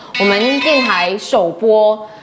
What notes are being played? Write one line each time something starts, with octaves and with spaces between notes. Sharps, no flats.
B3
B4
C5
G#5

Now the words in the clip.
我们电台首播。